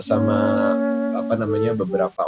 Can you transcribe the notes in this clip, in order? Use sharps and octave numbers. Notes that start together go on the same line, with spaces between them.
A#3 C#4
A4
G4